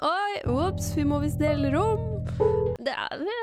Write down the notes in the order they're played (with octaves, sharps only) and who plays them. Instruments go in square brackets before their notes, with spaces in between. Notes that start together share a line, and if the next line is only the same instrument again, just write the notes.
[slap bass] E1 G2 B2
[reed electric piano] D#5
G#4 A4 B4